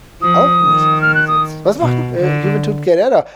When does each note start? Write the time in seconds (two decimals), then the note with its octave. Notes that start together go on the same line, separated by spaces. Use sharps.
0.22 F3 D#6
0.62 D#3
1.01 F6
1.14 F#6
1.27 D#6
1.81 B2
2.20 D3